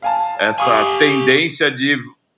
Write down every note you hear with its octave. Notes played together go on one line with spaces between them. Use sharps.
F5 G#5 A5
G4 F5 G#5 C#6 D#6